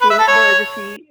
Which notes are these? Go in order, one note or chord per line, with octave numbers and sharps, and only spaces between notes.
B4
E5
A4
C#5